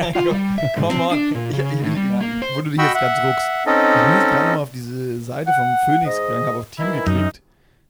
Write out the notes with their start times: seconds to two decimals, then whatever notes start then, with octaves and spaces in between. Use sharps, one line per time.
0.15 F4
0.31 G3
0.58 E5
0.76 G#2
0.90 C4
1.12 D4
1.35 A#2
1.53 C#3
1.82 A2
1.96 G3
2.21 A#3
2.42 C5
2.78 F#4 D#5 G5 B5 C#6 E6
2.95 E5 F#5
3.66 C4 C#4 D#4 A4 D#5
5.47 F#5
6.05 G#2 D#5
6.79 D#3 E3 E4
7.07 F#2 D#4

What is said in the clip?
Come on. Ich, ich, ich, Ja. Wo du dich jetzt gerade druckst. Ich bin jetzt gerade nochmal auf diese Seite vom Phoenix gegangen, habe auf Team geklickt.